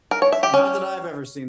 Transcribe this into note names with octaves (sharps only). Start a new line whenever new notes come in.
A#4
C#5
E5
G4
C#4